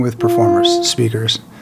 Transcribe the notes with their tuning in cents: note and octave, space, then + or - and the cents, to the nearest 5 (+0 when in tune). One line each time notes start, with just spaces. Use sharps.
F4 -15